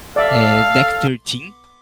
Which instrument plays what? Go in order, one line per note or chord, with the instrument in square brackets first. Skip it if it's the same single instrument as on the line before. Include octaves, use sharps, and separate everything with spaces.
[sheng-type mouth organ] A4 [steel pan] D5 E5 [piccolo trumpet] F5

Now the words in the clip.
é, Deck 13,